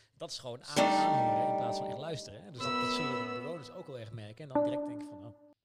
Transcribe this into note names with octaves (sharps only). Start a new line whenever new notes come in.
G3 A3 D4 D#4
F#2 B3 B5 E6
D4